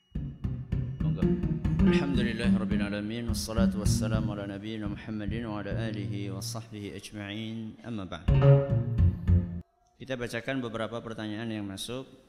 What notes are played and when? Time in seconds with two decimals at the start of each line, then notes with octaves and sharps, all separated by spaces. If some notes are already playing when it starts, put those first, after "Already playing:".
0.15 C#3
0.44 C3
0.72 C3
1.00 D#3
1.22 F3
1.43 D#3
1.64 D#3
1.79 G3
1.86 F3
2.14 G#3
2.44 G3
2.71 G#3
3.28 G#3
3.57 G3
3.85 A#2
4.14 C3
4.85 C3
5.27 C3
5.71 A#2
8.28 C#3
8.34 C3
8.41 C#3
8.70 A#2
8.98 F2
9.27 F2